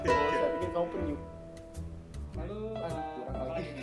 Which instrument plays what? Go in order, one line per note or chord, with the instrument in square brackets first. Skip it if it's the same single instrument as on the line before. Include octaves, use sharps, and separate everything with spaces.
[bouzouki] E4 A#4 B4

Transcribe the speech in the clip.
Oh, saya pikir kamu penyu. Lalu Aduh, eh, kurang lagi.